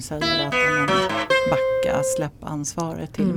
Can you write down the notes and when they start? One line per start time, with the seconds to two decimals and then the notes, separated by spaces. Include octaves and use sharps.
0.21 E4
0.52 B3
0.88 F#3
1.09 G#2
1.30 C5